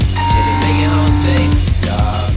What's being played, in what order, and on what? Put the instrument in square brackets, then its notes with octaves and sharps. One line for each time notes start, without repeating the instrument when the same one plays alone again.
[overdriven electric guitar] D3 A#5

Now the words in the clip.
shit make it home safe, dog.